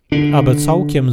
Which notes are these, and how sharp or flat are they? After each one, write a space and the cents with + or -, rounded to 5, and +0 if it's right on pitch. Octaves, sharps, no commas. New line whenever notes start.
D3 +0 D4 +0